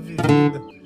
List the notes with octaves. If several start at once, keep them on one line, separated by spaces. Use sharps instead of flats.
F3
D#3
D3